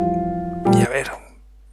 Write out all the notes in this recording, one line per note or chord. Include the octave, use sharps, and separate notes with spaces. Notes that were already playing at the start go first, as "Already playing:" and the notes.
Already playing: F2 E3 G3 F4
A#2 F3 G3 A3 G4